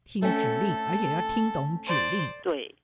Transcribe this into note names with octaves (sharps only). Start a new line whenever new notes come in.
A3 C4 C#4 A4
C5 D5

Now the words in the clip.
听指令，而且要听懂指令。对。